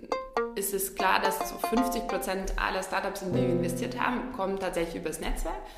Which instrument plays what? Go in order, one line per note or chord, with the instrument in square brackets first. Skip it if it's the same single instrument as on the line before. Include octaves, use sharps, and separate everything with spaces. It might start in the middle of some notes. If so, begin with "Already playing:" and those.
[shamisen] C5
A#3
F4
A4
F4
F4
F3
C4
[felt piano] C3 B3 C4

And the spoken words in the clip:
ist es klar, dass so 50 Prozent aller Startups, in die wir investiert haben, kommen tatsächlich übers Netzwerk.